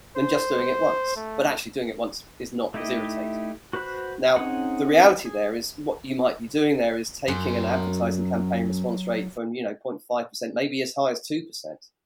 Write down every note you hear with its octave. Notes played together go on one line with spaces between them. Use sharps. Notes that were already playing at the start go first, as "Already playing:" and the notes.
C5
A3
A3 D#4 E4 G4 D#5
F#4 B4 C5 B5 F#6
C4 C#4 D#4 G#4 F#5
G#4
F#2 F#3 C6